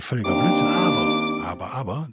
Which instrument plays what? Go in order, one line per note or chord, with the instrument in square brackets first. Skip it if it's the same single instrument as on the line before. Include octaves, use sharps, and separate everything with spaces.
[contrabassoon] D#2 [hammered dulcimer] C3 [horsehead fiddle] D4 [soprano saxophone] D6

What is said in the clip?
völliger Blödsinn. Aber, aber, aber,